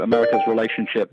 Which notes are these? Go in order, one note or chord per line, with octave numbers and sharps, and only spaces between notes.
A#4
D5
G5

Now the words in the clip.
America's relationship